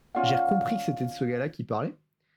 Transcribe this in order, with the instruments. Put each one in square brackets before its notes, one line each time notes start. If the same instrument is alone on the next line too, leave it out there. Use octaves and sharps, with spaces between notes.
[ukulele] C#4 F4 D5 F#5